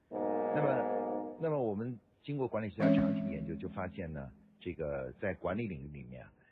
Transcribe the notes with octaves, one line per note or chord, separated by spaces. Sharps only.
B1 G#2 A#3
E3 G#3 C4 C#4 C#5 E5